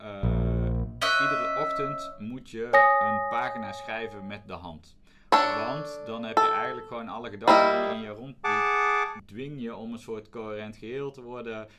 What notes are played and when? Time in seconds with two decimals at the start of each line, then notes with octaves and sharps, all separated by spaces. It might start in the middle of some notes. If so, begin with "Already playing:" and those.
0.23 A#1
1.02 C#4 D#5 E5 F#6
2.73 C#5 G#5 D#6 A#6
5.32 D4 A4 C#5
6.37 A4
7.48 G3 A#3 E4 D#5
8.44 G#4 F#5 A5 D6